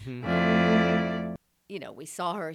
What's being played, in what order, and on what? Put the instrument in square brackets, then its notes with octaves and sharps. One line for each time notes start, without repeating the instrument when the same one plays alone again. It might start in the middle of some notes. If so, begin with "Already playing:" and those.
[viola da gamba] F2 E4 D5 [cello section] A3